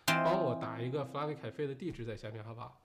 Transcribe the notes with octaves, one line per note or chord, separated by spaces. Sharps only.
E3 C4 F4 D#5 G5 C6